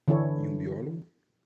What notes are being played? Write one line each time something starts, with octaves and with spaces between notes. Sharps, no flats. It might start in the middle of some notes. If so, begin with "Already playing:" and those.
D3 E3 D4 E4 A4 C#5